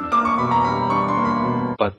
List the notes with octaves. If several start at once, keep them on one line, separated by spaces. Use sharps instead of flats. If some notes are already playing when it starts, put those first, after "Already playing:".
Already playing: D4 E6
A#3 D6
C#6
B2 B5
A#5
G3 B5
D4 C#6
C6
A#3
B5
B2